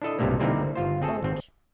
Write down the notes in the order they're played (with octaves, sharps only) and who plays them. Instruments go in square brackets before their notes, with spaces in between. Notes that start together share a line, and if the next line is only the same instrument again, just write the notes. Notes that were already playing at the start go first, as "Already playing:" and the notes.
[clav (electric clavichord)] D4 E4 A4 D#5
B1 G2 C3 G3 A3 A#3
D3 G3 A#3 C4 D#4 E4
G1 F4 C5
C4 G#4 A4
G#1 C4